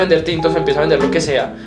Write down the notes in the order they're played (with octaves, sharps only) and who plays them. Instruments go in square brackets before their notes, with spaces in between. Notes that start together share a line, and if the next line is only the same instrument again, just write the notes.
[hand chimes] G4 G#5
[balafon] G#4
[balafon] F#3 C4 C#4 [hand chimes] A4 A#4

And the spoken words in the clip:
vender tintos, empieza a vender lo que sea